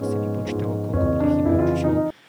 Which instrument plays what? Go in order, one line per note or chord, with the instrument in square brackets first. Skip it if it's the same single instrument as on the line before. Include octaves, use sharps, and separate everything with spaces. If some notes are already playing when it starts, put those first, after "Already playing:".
Already playing: [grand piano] G#2 F3 G#3 B3 C#4
G#2 F3 G#3 B3
F2 C#3 E3 C#4
D4
F2 C#3 E3 E4
F4
D#4